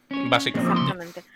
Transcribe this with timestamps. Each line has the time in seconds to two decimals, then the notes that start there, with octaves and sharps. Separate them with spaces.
0.11 C#4 C#5
0.55 A#2 F3 A#3 C4
0.76 C#3 C6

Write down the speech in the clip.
básicamente. Exactamente.